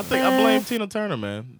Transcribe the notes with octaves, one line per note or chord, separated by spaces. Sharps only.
C4